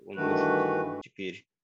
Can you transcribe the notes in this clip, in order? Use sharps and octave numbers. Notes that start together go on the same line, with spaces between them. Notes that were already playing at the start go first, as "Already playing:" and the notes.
G2 D#3 E3 A3 F#4 B4